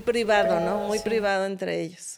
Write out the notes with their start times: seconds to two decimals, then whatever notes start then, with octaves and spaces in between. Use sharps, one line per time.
0.24 G#4
0.34 E5
0.43 C#5
0.53 G#5
0.62 A#4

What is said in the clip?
privado, ¿no? Muy privado entre ellos.